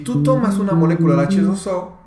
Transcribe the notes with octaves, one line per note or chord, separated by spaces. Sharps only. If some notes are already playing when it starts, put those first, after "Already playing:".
D3
G3
E3
E3
G3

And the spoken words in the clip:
tú tomas una molécula de H2O